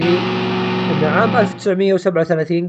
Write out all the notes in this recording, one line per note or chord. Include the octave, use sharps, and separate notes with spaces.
A#2 F#3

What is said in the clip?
هي إن عام 1937